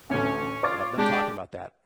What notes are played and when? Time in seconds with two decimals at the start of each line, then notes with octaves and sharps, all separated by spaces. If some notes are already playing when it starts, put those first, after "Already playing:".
0.10 A1 D2 C#4
0.63 F4 C#5 D6 A6
0.98 G#3 D4 G4